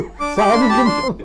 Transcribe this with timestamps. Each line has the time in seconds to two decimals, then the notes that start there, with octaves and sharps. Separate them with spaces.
0.20 D4 D6
0.37 G4 D6
0.53 D4 C6
0.62 B5
0.69 G4 A5
0.78 B5
0.85 D4 C6